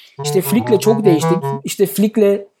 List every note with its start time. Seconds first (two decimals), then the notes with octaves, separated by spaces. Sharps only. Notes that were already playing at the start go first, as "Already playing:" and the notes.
0.19 C#3
0.23 D3
0.43 C#3
0.58 A2
0.63 B2
0.83 C#3
1.02 D3
1.21 E3
1.41 C#3